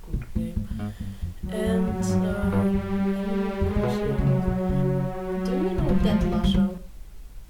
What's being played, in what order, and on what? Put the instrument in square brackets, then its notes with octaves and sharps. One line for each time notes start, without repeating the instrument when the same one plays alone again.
[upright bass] A#2
A2
G#2
A2
G#2
G2
F2
[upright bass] E2 [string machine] F#3
[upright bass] F2
F#2
G#2
G2
[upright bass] G2 [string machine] G3
[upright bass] F#2
G2
F#2
[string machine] G3
[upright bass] F2 [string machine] G#3
[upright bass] A#2
B2
[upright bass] C#3 [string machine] F#3
[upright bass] C#3
C3
B2
C#3
[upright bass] D3 [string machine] F3
[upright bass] F#3
G3
G#3
G#3
G#3
G3
G3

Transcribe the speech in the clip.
good game. And um, Animal Crossing. Do you know Ted Lasso?